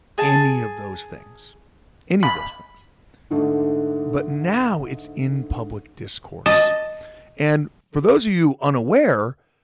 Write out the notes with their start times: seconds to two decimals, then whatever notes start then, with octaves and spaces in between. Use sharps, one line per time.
0.18 G#4 A5
2.23 B5
3.30 G#2 D3 A3
6.46 D#5 A5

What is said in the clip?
any of those things. Any of those things. But now it's in public discourse. And for those of you unaware,